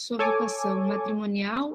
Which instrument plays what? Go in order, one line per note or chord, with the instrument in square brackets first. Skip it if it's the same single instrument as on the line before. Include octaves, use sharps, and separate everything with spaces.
[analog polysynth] A4 C#5 G#5 D6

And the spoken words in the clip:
sua vocação, matrimonial